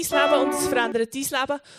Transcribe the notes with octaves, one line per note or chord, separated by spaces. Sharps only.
D4 F#4 E5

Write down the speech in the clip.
Leben und es verändert dein Leben.